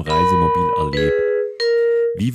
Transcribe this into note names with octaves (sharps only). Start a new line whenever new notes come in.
A#4 B5
G#4 B4
A#4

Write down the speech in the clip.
Reisemobil erlebt. Wie